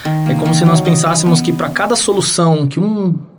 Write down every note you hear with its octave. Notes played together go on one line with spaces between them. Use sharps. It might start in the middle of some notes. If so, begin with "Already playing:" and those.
D#3
A#3
D#3
F#3
D#5
B4
B3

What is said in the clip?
é como se nós pensássemos que para cada solução que um